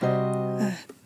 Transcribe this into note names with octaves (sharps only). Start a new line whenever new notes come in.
C3 G3 F#4 C5 D#5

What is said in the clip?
uh,